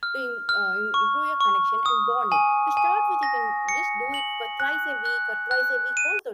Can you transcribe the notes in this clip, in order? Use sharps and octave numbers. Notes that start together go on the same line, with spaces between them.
F6
F6
C#6
C#6
D#6
G#5
G#5
A#6
C#7
F#7
F#6
F#6
F#6
D#7